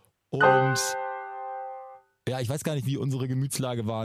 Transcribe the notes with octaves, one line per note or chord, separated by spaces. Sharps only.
G4 C5 A5 D#6 F#6